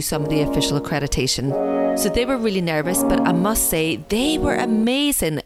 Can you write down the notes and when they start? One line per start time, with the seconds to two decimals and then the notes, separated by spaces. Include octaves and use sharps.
0.12 A#2 G#3 C#4 A#4
1.47 F#3 A#3 C#4 G#4 D#5
2.82 D#2 C#3 A#3 C#4
4.18 D#3 F#3 A#3 F#4 A#4